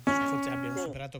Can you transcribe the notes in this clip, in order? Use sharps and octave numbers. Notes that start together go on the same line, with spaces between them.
C#4